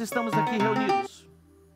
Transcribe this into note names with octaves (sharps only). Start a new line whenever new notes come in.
C#5
D#3
B3
C3
C4
G4